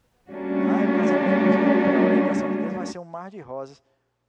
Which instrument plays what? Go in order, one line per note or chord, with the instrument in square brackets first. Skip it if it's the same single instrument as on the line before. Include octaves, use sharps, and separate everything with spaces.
[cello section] G3 A3 A#3 C#4 D4 F#4